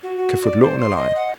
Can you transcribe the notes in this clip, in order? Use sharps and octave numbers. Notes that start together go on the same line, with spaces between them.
F#4
F#4
D5
C5
C6
D#5
F#5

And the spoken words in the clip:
kan få et lån eller ej,